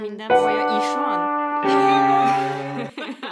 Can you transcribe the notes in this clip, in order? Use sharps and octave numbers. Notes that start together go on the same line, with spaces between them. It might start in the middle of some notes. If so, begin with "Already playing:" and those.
D4 B4 F#5
C#3 G4